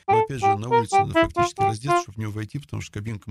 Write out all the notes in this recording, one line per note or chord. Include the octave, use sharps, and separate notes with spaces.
G4
A4
G4
A#4
G4
E4
F4
G4
F4